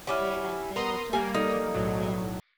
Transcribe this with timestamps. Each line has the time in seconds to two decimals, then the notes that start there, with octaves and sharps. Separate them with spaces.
0.07 G3 C#4 E4 F#5 D6 F6
0.76 B3 A#4 A#5 C6 D#6
1.13 G3 A#3 G4 G#5
1.35 D#4 A4 D5 D#6
1.74 B1 A2 F#3